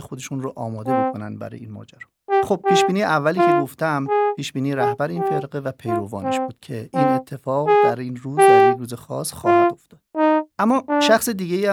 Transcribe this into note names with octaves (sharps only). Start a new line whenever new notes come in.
C4
G4
G4
F4
G#4
G#4
G4
F4
C4
C4
G#4
G4
F4
D#4
D4